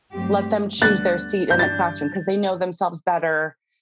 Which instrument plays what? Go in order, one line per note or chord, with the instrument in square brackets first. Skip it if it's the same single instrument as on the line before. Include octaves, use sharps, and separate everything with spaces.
[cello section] G2 F#3 A3 C4 G4
[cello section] D2 D3 G3 B3 D4 [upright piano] F#6 A6
[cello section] G2 E3 G3 D4 [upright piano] G6
[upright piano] A6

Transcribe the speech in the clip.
let them choose their seat in the classroom because they know themselves better.